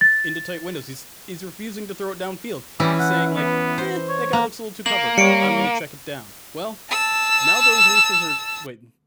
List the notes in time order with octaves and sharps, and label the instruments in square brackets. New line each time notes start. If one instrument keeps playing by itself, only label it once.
[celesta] A6
[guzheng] E3 C#4 E4 [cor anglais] G3
[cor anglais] F#5
B3
[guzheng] C5
[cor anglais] C#5
[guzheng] A#3
[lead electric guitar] A#3 [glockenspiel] F#7
[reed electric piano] G3 C#5 [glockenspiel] C#7 D7
[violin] A5 E6